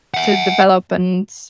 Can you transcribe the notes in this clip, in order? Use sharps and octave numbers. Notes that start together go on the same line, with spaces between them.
E5 F#5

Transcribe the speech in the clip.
to develop, and